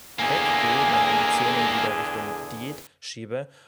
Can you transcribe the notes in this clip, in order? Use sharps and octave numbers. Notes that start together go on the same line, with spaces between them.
E2 D3 A#3 G4 G#4 G#5